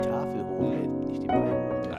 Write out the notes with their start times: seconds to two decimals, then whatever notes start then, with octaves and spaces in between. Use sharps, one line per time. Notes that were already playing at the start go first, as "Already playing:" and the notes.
Already playing: F#1 F#2 F#3 C#5 F#5
0.58 F#2 C#3 B3 D#4
1.29 F#5
1.33 B1 B2 B3 D#4 D#5
1.51 C#5
1.71 C#5